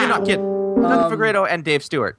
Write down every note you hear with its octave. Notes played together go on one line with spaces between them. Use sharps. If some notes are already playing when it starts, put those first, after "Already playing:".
Already playing: G#3
G3
A#3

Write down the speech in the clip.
You're not kidding. Duncan Fegredo and Dave Stewart.